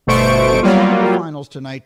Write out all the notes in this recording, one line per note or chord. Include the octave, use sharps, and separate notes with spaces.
G1 B2 A3 C5 C#6 D7
F#3 G3 A#3 F4